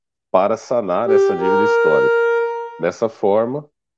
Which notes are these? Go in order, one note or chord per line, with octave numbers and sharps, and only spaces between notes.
G4
A#4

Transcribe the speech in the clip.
para sanar essa dívida histórica. Dessa forma,